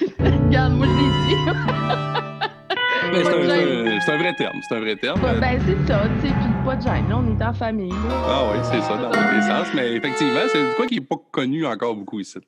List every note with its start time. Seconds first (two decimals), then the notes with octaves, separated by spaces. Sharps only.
0.19 E1 A#1 F2 D3 A3 B3 C#4
0.83 F#2 F#3 C4 F4 B5
1.65 A2 G4 D5 E5
2.77 B4
3.02 F3
3.87 G#5
5.16 D#2 B2 G#3
5.59 C#2 D3 F#3
5.90 G#1 B2 G3 A3
6.28 E1 C2 F3 G3
6.87 C2 G2
7.91 D#2 A#3 C4 E4 C#6 D#6
8.10 A2 E4 F#4 C5 A#5
8.23 D#5 A5 D6
8.51 A#2
8.71 F3 D#4 C5 G5 A#5
9.13 G#3 F#4 F5
10.06 A4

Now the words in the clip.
regarde, moi, je l'ai dit. Mais c'est un, vrai terme. C'est un vrai terme. Ben, ben, c'est ça, tu sais, puis pas de gêne. Là, on est en famille, là. ah oui, c'est ça, dans donc- tous les sens. Mais effectivement, c'est quoi qui n'est pas connu encore beaucoup ici.